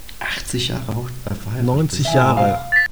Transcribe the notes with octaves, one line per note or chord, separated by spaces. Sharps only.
E5 G#5
F5
A6 B6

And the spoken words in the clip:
80 Jahre auch äh, verheiratet. 90 Das ist aber Jahre. Auch,